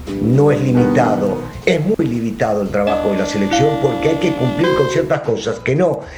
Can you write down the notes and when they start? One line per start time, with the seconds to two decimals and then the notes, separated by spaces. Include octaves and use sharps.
0.09 G2
0.75 B2 D#3 B3
2.87 D4 D#5
3.51 E4 F5
4.64 F#4 C5